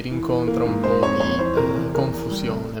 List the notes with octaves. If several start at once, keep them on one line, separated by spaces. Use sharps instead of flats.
E3
E3
A#3
G#2
G#3 C5
F2 C#5
F2 C#5
E3 C5
C3 A#4
E2
E2 A#4
E2
G3
C2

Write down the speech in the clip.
rincontra un po' di eh, confusione,